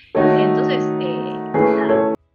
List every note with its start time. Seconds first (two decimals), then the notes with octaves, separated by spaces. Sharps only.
0.15 D#3 A3 D#4 F#4 A4 C#5
1.54 E3 A3 C#4 G#4 B4
1.89 A4 C#5